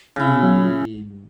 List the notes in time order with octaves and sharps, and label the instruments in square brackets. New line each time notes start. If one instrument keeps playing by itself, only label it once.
[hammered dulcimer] C#3 E4
[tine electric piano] F#3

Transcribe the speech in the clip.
Y,